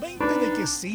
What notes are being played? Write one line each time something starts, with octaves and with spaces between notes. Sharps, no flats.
D4 D#4 B4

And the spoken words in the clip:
20% de que sí